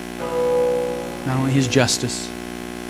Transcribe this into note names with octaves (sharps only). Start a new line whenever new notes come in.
C#3 E3 F3 B3 C#4 B4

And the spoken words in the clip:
Not only his justice,